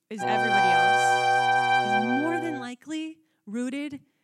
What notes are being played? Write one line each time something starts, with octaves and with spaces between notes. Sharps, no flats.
B2 G5